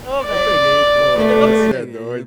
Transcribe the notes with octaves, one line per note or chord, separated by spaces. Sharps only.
D5
A3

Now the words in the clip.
Ô, eu peguei, pô. Você pegou, você é doido.